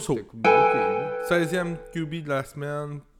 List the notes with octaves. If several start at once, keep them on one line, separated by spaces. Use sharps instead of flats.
A4 B4 G5 G#5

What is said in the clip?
So-so. OK, là. 16e QB de la semaine,